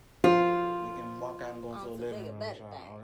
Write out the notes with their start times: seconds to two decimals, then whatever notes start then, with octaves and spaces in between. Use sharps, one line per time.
0.24 F3 F4